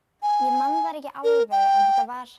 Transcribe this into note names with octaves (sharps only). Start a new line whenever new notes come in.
G#5
A#4
G5